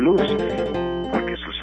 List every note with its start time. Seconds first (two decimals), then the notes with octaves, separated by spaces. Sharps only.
0.18 D3 G3
0.28 D3 G3
0.39 F3 A#3
0.49 G3 C4
0.58 F3 A#3
0.66 D3 G3
0.74 C3 F3
1.04 C4
1.13 F3 A#3